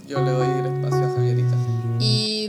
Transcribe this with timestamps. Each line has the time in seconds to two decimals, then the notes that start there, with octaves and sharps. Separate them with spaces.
0.16 C#3 F#4
0.41 F#4
0.92 F#4
1.16 B2
1.67 A#2
1.83 A#2
2.00 B2